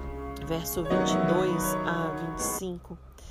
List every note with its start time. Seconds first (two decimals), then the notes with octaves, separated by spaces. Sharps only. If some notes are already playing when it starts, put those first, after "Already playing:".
Already playing: C#3 G#3
0.85 C#5
0.90 D#3 F#3 B3 D#5
1.09 E5
1.28 B4
1.64 C#5
2.39 A2 G#3 B3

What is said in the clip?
verso 22 a 25,